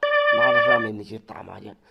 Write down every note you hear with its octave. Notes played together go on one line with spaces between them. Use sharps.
D5